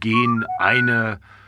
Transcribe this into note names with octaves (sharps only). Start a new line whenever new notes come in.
C#6
D6
F6
F#5
F#6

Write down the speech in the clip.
gehen eine,